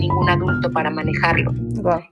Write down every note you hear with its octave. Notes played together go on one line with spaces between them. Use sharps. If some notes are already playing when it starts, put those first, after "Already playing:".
Already playing: G1
B5
C#2 C6
B2 F6
F#3
C#2
B1
A#2